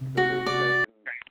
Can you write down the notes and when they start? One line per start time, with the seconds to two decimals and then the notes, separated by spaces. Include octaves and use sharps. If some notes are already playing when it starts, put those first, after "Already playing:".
Already playing: C3
0.17 F#4
0.46 D5